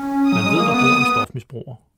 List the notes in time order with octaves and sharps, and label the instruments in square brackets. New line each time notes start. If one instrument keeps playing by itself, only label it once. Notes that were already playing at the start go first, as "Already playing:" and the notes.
Already playing: [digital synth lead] C#4
[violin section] D#6
[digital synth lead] F#3
G#3
A#3
[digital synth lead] B3 [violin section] D#6